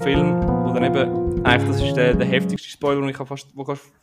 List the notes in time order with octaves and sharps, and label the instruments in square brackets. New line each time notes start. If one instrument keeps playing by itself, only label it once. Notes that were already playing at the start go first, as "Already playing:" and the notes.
Already playing: [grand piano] F3 A#4
[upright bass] B2 [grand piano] F3
[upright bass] B2
[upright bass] A#2 [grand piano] B3
[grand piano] F4
F4
[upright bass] F2
F#2
[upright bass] G#2 [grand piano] C#3
[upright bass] D#3 [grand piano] C#4
[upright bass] F#3 [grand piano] G#3